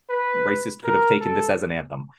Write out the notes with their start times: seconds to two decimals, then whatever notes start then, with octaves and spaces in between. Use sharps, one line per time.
0.09 B4
0.84 A#4
1.21 A4